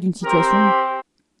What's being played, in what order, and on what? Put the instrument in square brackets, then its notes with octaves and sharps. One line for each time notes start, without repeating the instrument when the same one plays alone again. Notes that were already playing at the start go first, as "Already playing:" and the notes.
[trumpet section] C4 G4 A#4